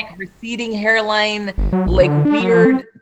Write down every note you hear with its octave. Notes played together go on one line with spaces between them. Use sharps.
G1
F#3
A#1
D3
D4
F#3
F3
C4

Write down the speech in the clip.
like receding hairline, like weird